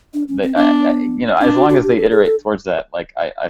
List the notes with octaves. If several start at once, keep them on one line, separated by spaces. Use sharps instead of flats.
D4
C#4
C4
B3 D4
C4 D4
F#4
F#4
G4
A4
G#4
A4